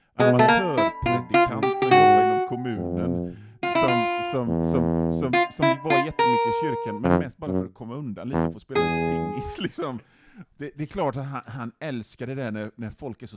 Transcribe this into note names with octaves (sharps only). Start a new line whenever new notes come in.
B2 G#3
A3
A#3
E4
B2 F4
F4
A2
G4
G4
G#2 F#4
F2
F4
E4
F4
E2
F4
E4
F4
A#4
F2
F#2
E2
E2 G#4